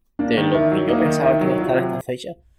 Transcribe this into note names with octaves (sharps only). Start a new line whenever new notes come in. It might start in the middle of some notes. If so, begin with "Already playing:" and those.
A#3 D4
D#3
D#3 E4
F#3
A#3 D#4
D#3
D#3 E4
F#3
F#3 F4
C3